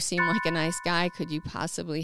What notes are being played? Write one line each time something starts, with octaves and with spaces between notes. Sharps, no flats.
B5 C6 F#6 A6 C#7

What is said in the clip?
seem like a nice guy. Could you possibly